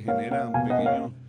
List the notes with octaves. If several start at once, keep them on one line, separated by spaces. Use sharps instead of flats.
A#3 C#5 F5
A#3 C#5 F5
B2 F5 G#5
D#5 F#5
A#3
C#5 F5